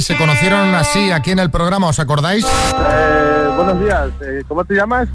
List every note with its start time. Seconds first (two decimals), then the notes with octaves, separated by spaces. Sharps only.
0.11 D4
2.42 D#3 C4 E6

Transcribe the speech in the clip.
Se conocieron así aquí en el programa, ¿os acordáis? Eh, buenos días, eh, ¿cómo te llamas?